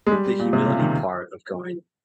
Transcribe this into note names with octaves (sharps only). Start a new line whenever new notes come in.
G#3
G3
A#2
C3
C#3
D#3